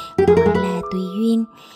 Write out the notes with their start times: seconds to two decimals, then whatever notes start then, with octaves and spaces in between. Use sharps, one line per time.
0.18 G4
0.27 G#4
0.37 A#4
0.46 G#3
0.55 B4